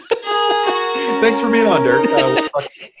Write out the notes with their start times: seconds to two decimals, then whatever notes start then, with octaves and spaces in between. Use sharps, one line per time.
0.23 G#4 A#4
0.65 F#4
1.07 C#4
1.90 D#4